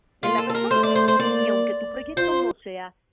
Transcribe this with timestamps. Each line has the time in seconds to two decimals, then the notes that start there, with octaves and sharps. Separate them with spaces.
0.23 A#3 F4
0.38 A4
0.49 A4
0.55 A#4
0.71 A3 C5
0.83 D5
0.95 C5
1.08 C5
1.19 A#3 D5
2.17 F4 C5